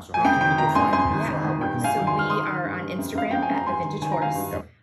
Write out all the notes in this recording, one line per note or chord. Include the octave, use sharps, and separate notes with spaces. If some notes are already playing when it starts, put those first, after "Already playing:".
G#5
F2 G5
D#3 G5
D#3 G5 A#5
F2 G#5 C6
F2 G#5 C6
D#3
D#3
D#3
G2 G5
G2
F5 G#5
D#3
G#5 C6
D#3
F6
D#3 C6 D#6
D#3
G2
G2
F2
F2 F5
F2 G5
G#5
F2 A#5
G2 G#5 C6
D#3
D#3 G#5
A#5
D#3 F5 G#5
G2